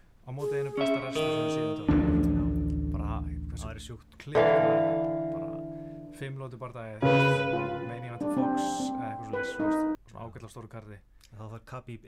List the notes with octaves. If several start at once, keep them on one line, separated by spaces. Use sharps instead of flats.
G#4
C#4 E5
D#3
A1 D2 F3 D4
D3 E3 F5
C#3 B4
F4
D4
C4
C4
B4
D#4